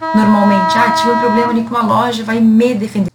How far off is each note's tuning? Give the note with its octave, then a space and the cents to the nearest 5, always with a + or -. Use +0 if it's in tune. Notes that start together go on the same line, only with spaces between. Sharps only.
E4 -40